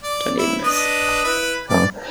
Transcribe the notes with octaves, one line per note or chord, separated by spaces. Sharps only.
D5
E4
D4 B4 D#5
E4 B4
D5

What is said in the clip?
daneben ist. Ja.